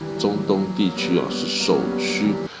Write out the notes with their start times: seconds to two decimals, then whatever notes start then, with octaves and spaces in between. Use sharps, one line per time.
0.01 E3 G3
0.16 F#3 A#3
0.33 E3 G3
0.48 F#3
0.65 F#3
0.80 F#3 A#3
0.97 G3 B3
1.12 A#3 C#4
1.28 G3 B3
1.60 F#3 A#3
1.71 A#3 C#4
1.81 G3 B3
1.92 G3 B3
2.08 F#3 A#3
2.24 E3 G3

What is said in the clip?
中东地区啊是首屈